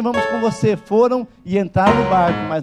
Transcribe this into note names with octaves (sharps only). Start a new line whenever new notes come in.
A4 C#5
C#2 F#3 A#4 A#5 C6
G#2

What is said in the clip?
vamos com você. Foram e entraram no barco, mas